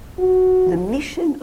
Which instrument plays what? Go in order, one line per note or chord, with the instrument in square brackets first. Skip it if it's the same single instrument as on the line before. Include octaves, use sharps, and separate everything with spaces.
[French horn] F#4